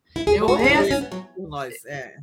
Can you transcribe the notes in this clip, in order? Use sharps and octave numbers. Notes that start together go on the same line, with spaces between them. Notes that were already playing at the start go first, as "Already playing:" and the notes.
E4
G#4
F#4
G#4
C#4
E4
C#4
E4
C#4
B3
F#3